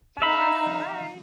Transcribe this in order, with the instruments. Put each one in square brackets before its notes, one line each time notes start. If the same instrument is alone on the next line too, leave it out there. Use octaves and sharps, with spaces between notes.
[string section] D#4 [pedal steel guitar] E5 F5 B5